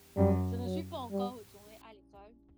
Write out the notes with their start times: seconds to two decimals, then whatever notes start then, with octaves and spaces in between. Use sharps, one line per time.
0.17 F#2 G3
0.64 F#3
1.11 G3